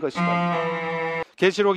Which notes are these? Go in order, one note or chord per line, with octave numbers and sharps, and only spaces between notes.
F3
E3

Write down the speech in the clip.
것이라는 거예요. 계시록